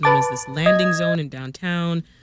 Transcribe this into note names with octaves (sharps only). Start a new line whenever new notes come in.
B4 A5 D6
D#5 G#6